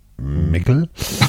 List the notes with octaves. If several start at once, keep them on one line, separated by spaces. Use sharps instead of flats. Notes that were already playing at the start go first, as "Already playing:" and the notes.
F2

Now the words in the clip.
Mickel.